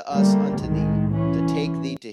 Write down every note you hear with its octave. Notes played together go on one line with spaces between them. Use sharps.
D3 G3 A3 A#3
C2 A2 D#3 G#3
E3 C#4